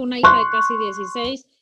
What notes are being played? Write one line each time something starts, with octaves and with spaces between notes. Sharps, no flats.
C6 C#6 F#6